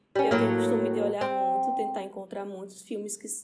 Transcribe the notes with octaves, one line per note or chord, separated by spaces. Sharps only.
G3 C#4
A2 F#3 A#3
C4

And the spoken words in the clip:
eu tenho o costume de olhar muito, tentar encontrar muitos filmes que,